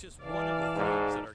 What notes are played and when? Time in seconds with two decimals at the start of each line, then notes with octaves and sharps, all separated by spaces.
0.21 E3 D5 F5 A5
0.75 G#2